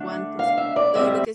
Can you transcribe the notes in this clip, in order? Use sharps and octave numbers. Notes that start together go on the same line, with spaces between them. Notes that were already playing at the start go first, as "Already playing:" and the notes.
Already playing: D3 A3 D4
F5
E5
D5
A2 G3 C4 E5